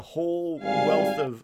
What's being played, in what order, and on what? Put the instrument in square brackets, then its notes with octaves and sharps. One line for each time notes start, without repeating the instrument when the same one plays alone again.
[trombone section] G#1 G3 [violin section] F5 G#5